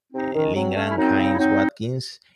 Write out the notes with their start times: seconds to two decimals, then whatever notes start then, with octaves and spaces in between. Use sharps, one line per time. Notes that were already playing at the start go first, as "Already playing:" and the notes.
0.12 C3 C4 D#4
0.34 D#3 C#4
0.55 F#3 C4
0.75 A3 C#4
0.89 E4
0.96 F#2 C4 D#4
1.17 C#3
1.33 E4
1.38 F#3 C4 D#4